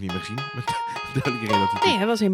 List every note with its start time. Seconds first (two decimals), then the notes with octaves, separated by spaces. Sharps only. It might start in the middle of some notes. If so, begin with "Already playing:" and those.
0.09 G#4
0.38 G#4
0.67 A#4
0.96 G#4
1.25 G#4
1.49 C#5
1.53 A#4
1.76 G#4
1.82 A#4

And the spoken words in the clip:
niet meer gezien. Met duidelijke reden dat hij... Nee, hij was in